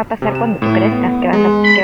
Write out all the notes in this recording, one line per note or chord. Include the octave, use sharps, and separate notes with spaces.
C3
E7
A2
B3
G#3